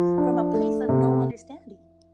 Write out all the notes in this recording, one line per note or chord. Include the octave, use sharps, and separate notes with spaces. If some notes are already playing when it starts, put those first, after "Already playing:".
Already playing: F3
D4
A3
C3